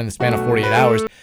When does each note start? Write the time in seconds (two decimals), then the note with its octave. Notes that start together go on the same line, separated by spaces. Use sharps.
0.20 B1 B2 A3 F#4
0.63 B4
0.75 A3 A4